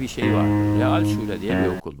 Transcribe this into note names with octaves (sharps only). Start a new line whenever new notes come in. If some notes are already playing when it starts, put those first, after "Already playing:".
G#2
F#2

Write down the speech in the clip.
bir şey vardır. Realschule diye bir okul